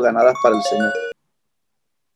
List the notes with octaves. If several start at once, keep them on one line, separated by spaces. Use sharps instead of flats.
C#7
C#6
F5
C#5
F#6
A#4